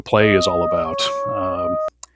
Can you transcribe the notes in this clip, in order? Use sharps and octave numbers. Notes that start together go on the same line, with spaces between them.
D#5
C#5
D#5